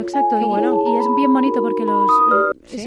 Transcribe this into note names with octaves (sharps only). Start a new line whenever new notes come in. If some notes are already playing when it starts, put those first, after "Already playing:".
Already playing: F4 A4 C#5
G#5
E4 G#4 C#5
A5
A#5
B5
D#4 F#4 A#4
B5
D#6
G4 B4 D5 F6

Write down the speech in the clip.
exacto. Qué y, bueno. y es bien bonito porque los es